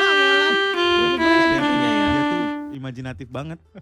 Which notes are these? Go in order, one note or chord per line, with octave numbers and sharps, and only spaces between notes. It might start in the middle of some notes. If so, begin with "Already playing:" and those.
Already playing: G4
F4
E4
D4